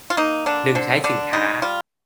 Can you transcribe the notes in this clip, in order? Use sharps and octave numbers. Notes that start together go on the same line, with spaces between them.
F4
A#3 D#4
D3 D4
D3 C4
D3 D4
G3 D#4
G3 F4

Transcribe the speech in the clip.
หนึ่งใช้สินค้า